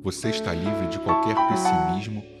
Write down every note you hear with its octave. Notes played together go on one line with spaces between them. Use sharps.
A3
E4
E4 A5 C#6
G5 B5
F#3
F#5 A5